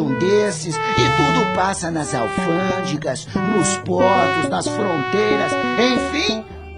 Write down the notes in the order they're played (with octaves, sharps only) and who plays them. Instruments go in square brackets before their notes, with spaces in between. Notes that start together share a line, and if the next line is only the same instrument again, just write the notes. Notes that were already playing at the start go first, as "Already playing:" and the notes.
Already playing: [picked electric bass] A3
[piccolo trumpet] B4
A4
[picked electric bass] B2
C#3
D3
E3
F#3
[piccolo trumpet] G4
[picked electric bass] F#3
F#3
[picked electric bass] G3 [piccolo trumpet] F#4
[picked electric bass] A3
G3
[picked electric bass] B3 [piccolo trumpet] F#4
[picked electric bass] B3
C#4
C#4
[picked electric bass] D4 [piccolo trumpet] F#4
[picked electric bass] C#4
C#4
B3
C#4
A3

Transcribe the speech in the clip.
um desses e tudo passa nas alfândegas, nos portos, nas fronteiras, enfim.